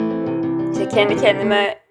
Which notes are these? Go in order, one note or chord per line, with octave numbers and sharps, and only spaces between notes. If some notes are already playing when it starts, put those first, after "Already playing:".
Already playing: E3 A3 E4
C4
C3
C3
G3
C4
C3 C4
D4
C3 E3 E4
G3 G4
D3
A3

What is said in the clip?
işte kendi kendime